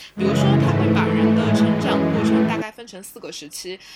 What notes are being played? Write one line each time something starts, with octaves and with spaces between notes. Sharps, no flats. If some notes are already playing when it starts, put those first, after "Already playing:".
F#2 C#3 E3 G#3
G#2 E3 A3
G#2 E3
A2 E3 G#3
F#2 E3
A2 E3 A3